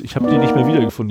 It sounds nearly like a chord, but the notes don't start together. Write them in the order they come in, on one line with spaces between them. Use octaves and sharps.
B3 D5 D#4 A#3 A#4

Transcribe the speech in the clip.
Ich habe ja. die nicht mehr wiedergefunden.